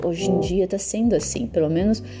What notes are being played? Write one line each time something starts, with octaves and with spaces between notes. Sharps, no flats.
E2 B2 G3